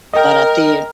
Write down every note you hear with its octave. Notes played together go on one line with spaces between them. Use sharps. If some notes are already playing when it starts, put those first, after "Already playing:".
A#4 D#5 G5